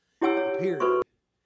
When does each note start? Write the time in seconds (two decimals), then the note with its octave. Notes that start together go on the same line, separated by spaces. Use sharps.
0.22 E4 G4 C#5 F#5 G#5 E6
0.37 C#5
0.80 F#4 A4 B4 C5 C#6